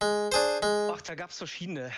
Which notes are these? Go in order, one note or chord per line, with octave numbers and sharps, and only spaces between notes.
G#3
D4 G#4 C5
G#3